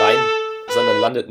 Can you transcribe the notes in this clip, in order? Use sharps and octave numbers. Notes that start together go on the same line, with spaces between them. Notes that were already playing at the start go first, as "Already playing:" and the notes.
Already playing: A4
B4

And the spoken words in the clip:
rein, sondern landet